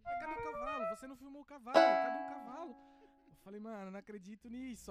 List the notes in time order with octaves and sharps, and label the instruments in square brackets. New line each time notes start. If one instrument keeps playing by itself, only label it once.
[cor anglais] F5
D#4
A#4
D5
D#5
E5
[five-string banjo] C#4 E4 F#5